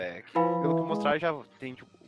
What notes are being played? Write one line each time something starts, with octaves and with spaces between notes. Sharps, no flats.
F3 E4 B4 F5 G#5 B5
E3
G#3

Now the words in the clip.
É que, pelo que mostrar, já tem, tipo,